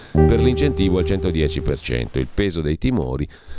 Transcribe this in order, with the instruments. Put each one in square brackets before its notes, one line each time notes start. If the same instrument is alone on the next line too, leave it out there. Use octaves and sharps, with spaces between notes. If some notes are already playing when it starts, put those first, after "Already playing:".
[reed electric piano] D#2 G4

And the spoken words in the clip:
per l'incentivo al 110%. Il peso dei timori